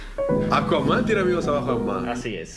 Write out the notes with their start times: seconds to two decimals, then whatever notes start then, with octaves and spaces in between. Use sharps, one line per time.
0.18 C#5
0.29 A#1 G#2 D#3 B4
0.85 A#1 G#2 D#3
1.41 B1 B2
1.69 A#4
1.99 B2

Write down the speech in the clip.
Aquaman tiene amigos abajo de ma. Así es.